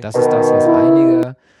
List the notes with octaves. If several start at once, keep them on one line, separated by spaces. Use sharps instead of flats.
B2 D#3
E4